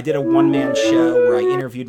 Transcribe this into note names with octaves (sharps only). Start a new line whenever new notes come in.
C#5
E4
C#4
A4 D5
C#5
E4
B4
B4
F#4
F#4